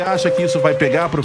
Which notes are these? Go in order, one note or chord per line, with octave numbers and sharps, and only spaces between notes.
C5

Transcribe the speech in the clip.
acha que isso vai pegar para o